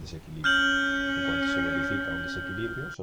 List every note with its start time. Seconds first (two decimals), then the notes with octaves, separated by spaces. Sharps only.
0.44 C#4 F6 G6 F#7